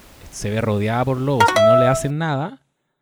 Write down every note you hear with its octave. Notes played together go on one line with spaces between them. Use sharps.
A#4
F#4
E5